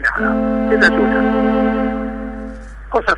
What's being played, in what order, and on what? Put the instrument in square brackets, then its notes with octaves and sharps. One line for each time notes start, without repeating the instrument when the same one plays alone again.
[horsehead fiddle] A3 C4